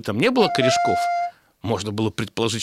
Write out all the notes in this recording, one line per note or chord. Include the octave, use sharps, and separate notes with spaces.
F#5
F5
E5
F5